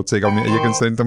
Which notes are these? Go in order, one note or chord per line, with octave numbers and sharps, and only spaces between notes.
G5 B5 C#7
D#3 C5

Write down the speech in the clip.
cég, ami egyébként szerintem